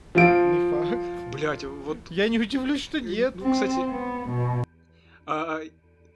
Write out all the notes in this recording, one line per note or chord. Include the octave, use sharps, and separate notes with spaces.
F3 F4 D7
C4
B3
B2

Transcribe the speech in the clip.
Не факт. Блять, вот Я не удивлюсь, что нет. Ну, кстати, а,